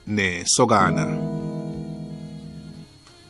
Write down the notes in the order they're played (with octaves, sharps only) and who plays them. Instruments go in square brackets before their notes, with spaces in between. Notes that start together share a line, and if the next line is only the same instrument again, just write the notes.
[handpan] D#3 E3 G#3 B3 E4